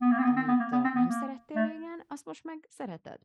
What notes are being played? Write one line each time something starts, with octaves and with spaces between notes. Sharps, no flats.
B3
A#3
C4
B3
C4
B3
A#3
B3
C4
B3
A#3
A3